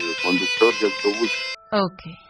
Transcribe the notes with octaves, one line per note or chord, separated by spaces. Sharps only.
C5
B4
B4
B4
C5
C5
C5
C5
B4
C5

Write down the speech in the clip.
conductor de autobús. Ok.